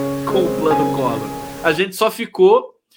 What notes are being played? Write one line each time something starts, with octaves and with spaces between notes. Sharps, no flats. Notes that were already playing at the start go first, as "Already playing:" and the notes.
Already playing: C#3 C#5
G#3 C4
C#3 G#5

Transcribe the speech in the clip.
com o plano Collor. A gente só ficou